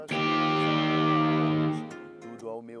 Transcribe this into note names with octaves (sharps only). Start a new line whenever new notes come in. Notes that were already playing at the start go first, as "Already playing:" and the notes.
D#2 G4